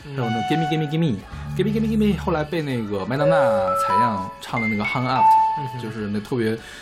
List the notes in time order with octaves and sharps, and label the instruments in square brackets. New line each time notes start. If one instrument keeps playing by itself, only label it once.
[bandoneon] F#5
[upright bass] D2
[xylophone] C#5
E6
B5
C7
C#7
A5